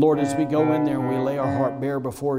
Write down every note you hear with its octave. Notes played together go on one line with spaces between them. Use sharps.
C#3
B2
B2
C#3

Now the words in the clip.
Lord, as we go in there and we lay our heart bare before